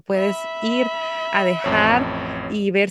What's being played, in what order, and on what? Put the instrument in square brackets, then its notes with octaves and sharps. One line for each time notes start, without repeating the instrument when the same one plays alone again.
[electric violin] E5 B5
[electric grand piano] A1 F2 C#5